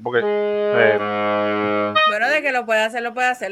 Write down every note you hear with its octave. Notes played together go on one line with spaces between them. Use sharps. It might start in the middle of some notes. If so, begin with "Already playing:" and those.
G#3
G#2
D#5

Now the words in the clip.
Porque eh, Bueno, de que lo puede hacer, lo puede hacer.